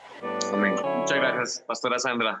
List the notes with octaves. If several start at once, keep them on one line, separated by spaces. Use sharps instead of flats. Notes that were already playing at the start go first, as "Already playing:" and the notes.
A2 G3 B3 D4 D5
D5
D3 F#3 C#4 E4 C#5
D5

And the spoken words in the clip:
Amén. Muchas gracias, Pastora Sandra.